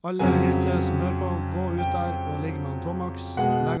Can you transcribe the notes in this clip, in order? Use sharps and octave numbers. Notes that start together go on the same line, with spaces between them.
F2 C#3 F#3 G#5
G5
B2 G#3 F#5